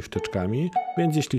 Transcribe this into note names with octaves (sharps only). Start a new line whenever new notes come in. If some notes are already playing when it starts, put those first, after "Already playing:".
A4
F#5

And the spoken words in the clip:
wtyczkami, więc jeśli